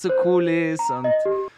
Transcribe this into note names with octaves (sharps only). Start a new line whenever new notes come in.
C5
A#5
D#5
G4